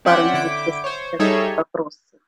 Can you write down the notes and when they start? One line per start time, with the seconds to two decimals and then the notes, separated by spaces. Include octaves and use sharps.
0.05 C4 C#4 D5 E5 F#5 G5
0.34 D3 E4 G5 D6
0.84 C5 C#5
1.19 G3 D#4 G#4 A4 C#5 E5